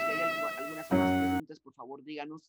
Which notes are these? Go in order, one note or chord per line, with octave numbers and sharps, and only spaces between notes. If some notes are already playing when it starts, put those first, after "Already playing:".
Already playing: E5
F#2 F#3 F#5